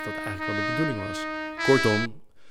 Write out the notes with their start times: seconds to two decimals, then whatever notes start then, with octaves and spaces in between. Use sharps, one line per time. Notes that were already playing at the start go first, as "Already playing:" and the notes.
Already playing: D#4
0.39 D#4
0.99 D#4
1.58 E4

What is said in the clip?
dat eigenlijk wel de bedoeling was. Kortom,